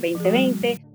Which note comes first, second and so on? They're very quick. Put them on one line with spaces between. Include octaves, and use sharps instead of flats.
F3 G#4 F#4 A3 G3